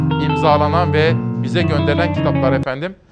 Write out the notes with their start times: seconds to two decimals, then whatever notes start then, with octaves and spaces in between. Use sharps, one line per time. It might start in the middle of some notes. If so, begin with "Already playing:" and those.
Already playing: F2 C3 D#3
0.11 A#4
0.29 A4
0.48 F#2 D3
1.04 B1 A#2
1.60 F#2 D#3 E4
1.79 E4
1.98 D4
2.16 F2 C#3 E3 D#4
2.35 C#4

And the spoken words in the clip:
imzalanan ve bize gönderilen kitaplar efendim.